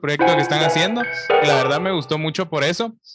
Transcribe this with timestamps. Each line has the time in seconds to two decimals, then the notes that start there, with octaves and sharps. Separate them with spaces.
0.19 E4 F4 C5 F#5 G#5
0.61 B4 E5 G#5
1.00 G6 C#7
1.30 G#4 A#4 B4 D5 F#5 G5
1.52 A5 D6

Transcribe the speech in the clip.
proyecto que están haciendo y la verdad me gustó mucho por eso.